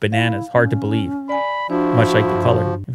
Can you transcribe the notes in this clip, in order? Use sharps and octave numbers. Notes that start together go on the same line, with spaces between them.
E4 F5
C#4
D5 G#5 B5
F3 D4 E4 F#4
G2